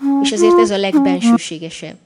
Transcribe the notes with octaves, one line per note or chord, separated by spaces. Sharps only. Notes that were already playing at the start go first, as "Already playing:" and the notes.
C#4
F4
D#4
C#4
A#3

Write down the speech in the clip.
És ezért ez a legbensőségesebb.